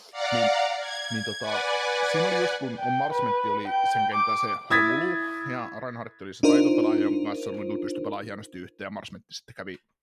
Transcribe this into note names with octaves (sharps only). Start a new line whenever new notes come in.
D5 F5 F#5 A#5
G#6
B4 D5 F#5 G#5
G5
B4
G5
D6
E4 D#6 G#6 A6 B6
D4 D#4 F4 A#4 C5